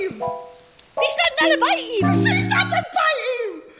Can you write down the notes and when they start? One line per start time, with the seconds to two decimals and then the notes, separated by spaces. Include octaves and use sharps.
0.20 B4 E5 F5 G5 B5
0.97 C#5 D#5 E5 G#5 A5 C#6
1.41 E4 C5
2.00 A2 F#3 C#4 F5 D6 A6
2.12 E4 G4
2.54 C#6